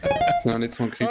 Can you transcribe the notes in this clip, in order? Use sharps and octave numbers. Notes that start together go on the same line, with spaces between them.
C#5
G#5
D#5
F5